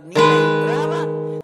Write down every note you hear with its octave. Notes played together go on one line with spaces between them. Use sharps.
D#3 G#3 B4